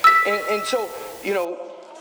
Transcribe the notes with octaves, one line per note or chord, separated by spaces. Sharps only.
E6 B6